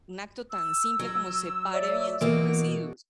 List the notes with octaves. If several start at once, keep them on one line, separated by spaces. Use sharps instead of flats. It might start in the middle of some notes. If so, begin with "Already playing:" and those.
E6
F#3
C#5 D5 E5
B2 E3 A#3 F#4 D7